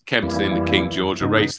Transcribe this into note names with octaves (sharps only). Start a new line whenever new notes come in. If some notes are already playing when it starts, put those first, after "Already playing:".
F2 E3 G3 A#3 E4
G#2 C#3 B3 D#4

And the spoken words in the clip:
Kempton in the King George, a race